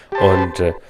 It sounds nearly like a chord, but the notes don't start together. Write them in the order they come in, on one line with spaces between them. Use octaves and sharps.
G4 A5 C5 B4